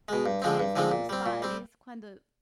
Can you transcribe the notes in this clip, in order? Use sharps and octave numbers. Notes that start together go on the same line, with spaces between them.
B2 G#3
G2
D3 F3 G#3 C4
G2
D3 F3 G#3 C4
A#2
G3 C4
A#2
G3 C4